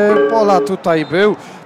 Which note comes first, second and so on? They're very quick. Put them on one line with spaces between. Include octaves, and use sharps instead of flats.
G#4 D4 C#5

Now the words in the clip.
pola tutaj był